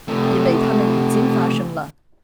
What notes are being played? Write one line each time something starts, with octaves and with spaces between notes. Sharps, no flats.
C3 A3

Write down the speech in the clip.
因为它们已经发生了，